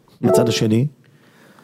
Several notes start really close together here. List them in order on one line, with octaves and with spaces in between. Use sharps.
F#4 E5 A4